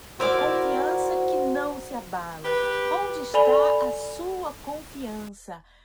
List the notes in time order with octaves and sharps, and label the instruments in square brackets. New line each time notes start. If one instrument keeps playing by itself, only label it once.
[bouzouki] E4 A#4 D5 [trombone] F#4 [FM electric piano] C5
[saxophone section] G4 B4
[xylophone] A4 D5 G#5 B5 F7 G7